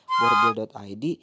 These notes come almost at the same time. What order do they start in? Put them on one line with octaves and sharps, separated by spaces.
C6 F6 G#5 D#6